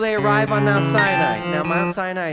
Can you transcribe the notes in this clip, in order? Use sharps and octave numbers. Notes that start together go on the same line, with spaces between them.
C#3
C#3
E3
A#5
F3 G5 A5
F3
F3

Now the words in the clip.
they arrive on Mount Sinai. Now, Mount Sinai